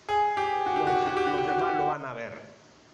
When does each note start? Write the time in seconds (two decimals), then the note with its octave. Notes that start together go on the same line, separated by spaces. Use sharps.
0.09 G#4
0.37 G4
0.66 F#4
0.76 G4
0.87 F#4
0.96 G4
1.07 F#4
1.17 G4
1.27 F#4
1.38 G4
1.49 F#4
1.58 G4
1.69 F#4